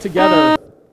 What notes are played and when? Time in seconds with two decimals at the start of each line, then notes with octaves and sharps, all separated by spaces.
0.17 D#4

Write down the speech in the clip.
together,